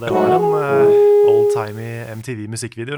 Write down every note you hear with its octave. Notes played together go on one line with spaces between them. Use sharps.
G#2 F#3 A3 F#4
G#4
A2 E3 G#3 G#4